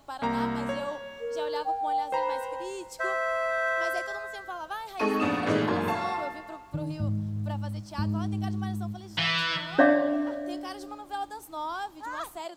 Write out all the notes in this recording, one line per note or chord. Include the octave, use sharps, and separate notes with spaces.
C2 A#3 A#5
C#5
A#4
G5
B4 C5 A#5 B5
C5 E5
G#3 C4 D#4 A4 C#6 D#7
A#1 F2 B3 D4 D#6 E7
A#2 D#3 E3 G#3 A3 D#4
G#1 F#2 A#3 C6
F5 A5 C#6
D#3
G#2
G#2
E3
D4 C#5 D5 E5 F5 D6